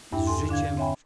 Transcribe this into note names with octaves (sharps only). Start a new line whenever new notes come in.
E2 G2 D4 E4 E5 G5
A4 G#5 C6
D3 D4 F5 G#6
C4 C#5 E5 G5 G#5 B5